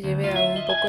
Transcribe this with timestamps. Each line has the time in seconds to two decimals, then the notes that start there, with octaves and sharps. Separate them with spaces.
0.03 D2
0.24 F4
0.36 E5
0.56 D#5
0.69 G#5